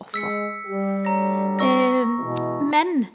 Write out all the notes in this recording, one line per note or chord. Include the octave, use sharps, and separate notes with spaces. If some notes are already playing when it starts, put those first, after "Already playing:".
G#3 E6 B6 C#7
G3 G4
D2 D4 C#5 A#5 A#6
C#6 E6 A#6
B2 E3 G#3